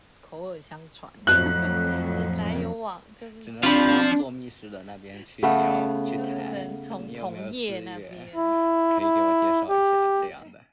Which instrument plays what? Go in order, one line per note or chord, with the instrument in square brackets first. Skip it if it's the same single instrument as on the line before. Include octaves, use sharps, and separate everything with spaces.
[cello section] F2 A2 F#3 [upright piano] F#6
[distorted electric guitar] F3 [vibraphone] C4 [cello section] D4 [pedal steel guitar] F4 G4 B5
[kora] C#3 A3 B3
[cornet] E4
E4
G4